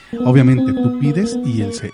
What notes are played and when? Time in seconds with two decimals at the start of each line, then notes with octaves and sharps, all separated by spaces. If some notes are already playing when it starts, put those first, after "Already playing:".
0.13 A#3
0.20 B3
0.40 C4
0.58 C4
0.77 B3
1.05 A#3
1.24 A#3
1.32 B3
1.61 A#3